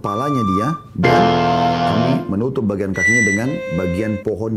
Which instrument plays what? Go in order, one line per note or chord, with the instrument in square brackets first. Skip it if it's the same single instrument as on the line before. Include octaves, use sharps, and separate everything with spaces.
[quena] D6
[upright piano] E1 G#4 A4 [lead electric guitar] E2 [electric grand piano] F4 C7 [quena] F5
[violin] B6
C5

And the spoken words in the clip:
kepalanya dia dan kami menutup bagian kakinya dengan bagian pohon